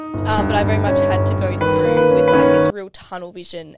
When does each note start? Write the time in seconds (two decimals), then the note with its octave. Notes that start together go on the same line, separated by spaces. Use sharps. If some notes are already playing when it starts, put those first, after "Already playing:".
Already playing: D#4
0.14 G1
0.38 G2
0.62 G1
0.86 G1 C#4 C#5
1.11 G1
1.36 G1
1.61 D#3 B4
1.85 A#3
1.97 B4
2.10 C#4
2.28 B4
2.33 D#3 C#4 C#5